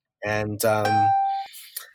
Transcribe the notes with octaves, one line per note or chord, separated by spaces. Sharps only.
G5